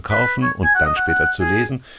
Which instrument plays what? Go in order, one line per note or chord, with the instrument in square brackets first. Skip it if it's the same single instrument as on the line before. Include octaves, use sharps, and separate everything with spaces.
[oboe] B4
C#5
G#5
F#5
D#5
F#5
F#5
G#4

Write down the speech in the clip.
kaufen und dann später zu lesen,